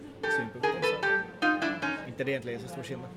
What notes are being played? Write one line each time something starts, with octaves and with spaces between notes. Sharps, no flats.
G4 A4
G#4 A#4
A4 B4
G4 A4
D#4 F4
D4 E4
C#4 D#4